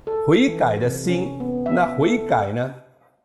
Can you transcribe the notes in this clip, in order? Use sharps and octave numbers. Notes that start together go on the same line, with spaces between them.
A4
E3
C3
C#4
B3
E5
A4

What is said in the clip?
悔改的心，那悔改呢，